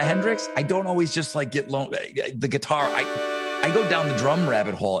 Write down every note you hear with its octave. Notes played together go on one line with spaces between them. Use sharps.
D#4 E4 B4 C5
A3 D4 F#4 G4 D5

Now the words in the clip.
Hendrix. I don't always just like get lo- the guitar. I I go down the drum rabbit hole